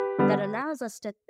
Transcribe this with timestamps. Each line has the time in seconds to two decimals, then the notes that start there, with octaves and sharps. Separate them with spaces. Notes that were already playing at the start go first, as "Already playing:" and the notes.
Already playing: G4 B4
0.19 D3 G3 B3